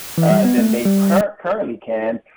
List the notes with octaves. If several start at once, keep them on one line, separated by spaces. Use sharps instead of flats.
E3
G3
B3
A3
G3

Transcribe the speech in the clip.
uh, than they per- currently can,